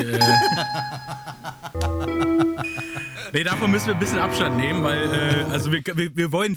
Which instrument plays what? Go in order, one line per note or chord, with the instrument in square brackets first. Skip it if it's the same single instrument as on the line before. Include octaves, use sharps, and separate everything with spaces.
[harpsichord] G#5
[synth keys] E2
E4
D#7
[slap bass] G#2 C3
[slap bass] E2 G2 [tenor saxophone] B2
[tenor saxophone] D#3